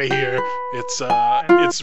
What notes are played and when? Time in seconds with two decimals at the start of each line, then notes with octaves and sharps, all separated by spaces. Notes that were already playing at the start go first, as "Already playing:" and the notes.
0.10 G4
0.38 B4
1.10 G#5
1.49 F4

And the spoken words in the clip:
of here." It's uh, And- it's